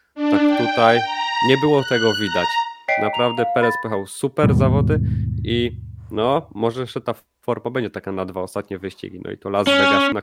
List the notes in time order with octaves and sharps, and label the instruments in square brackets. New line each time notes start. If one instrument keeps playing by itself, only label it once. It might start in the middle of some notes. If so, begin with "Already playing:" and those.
[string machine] D4
G5
A#5
F#6
A#5
[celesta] C#5 D#5 G5 B6 C7 D7
A#5 F7
F5
B5 A6
[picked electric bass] D#2 G#2 B2 G3
[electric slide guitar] C#4